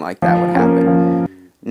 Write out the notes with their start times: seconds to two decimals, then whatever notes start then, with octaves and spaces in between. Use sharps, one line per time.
0.22 F3
0.54 A#3 C#4
0.87 F3